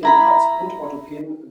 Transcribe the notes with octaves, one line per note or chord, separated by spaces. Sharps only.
E4 A#5 B5